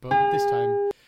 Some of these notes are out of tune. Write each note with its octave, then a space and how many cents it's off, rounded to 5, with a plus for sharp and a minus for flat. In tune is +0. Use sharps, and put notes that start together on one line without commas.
G#4 -45